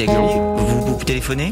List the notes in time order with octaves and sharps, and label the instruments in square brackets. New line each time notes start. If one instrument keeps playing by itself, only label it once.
[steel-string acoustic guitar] G#3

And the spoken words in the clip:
avec lui? Vous, vous téléphonez?